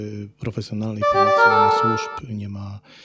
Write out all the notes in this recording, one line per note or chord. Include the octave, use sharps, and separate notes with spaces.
D5
G4
D5
A#4
A4